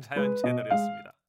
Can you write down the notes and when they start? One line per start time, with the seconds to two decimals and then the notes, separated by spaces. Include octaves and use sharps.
0.16 G#3 B4
0.44 B2 D#5
0.70 G#3 F5